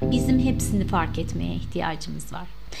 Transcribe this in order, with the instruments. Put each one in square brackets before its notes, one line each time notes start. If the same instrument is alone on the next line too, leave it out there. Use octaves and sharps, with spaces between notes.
[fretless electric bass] A1 D#2 C3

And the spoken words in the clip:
Bizim hepsini fark etmeye ihtiyacımız var.